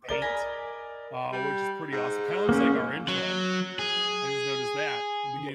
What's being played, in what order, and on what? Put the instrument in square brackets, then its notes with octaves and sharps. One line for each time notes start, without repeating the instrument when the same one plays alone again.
[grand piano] A#4 D5 G7
[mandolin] D#5 G#5 B5
[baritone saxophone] G3
G#2
[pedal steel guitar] A#3 C#4
[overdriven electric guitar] F#3
G#4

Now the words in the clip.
paint, uh, which is pretty awesome. Kind of looks like our intro. I just noticed that beginning